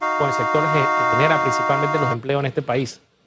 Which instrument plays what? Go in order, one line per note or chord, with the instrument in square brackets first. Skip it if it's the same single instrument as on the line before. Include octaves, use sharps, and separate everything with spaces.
[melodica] D#4 F#4 F5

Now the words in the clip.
con el sector que genera principalmente los empleos en este país.